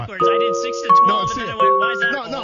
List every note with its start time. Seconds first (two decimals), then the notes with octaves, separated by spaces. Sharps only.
0.20 F4 A#4 C#5 D#6
0.89 C#6
1.60 G4 C5 C#6
1.82 F6
2.02 G#6